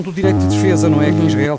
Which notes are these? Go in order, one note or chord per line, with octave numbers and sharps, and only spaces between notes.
G#2
F#2
G#2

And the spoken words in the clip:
do direito de defesa, não é? Uhum. Que Israel